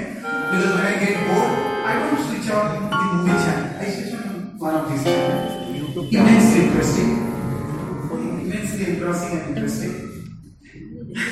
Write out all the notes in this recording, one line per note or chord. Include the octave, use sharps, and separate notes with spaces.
A#4 G5 F6
G#4 A4 C5 G6
A5 C#6 F6 F#7
A1 E2 E3 F4 G#4
F3 C4 D5 F#5
F#2 B2 D3 A#3
A3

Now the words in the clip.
हैं। Because when I get bored I don't switch on the movie channel. I switch on one of these channels. Immensely interesting. Immensely engrossing and interesting.